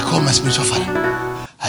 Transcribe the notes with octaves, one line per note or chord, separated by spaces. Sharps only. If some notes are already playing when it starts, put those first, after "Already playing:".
Already playing: B2 B3 C#4
F#3 E4
B2 F#4
F#3
D4
E4
B2 F#4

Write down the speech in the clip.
called my spiritual father. I